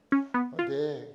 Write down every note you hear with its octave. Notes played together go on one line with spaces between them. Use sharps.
C#4
B3
F4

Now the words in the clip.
Og det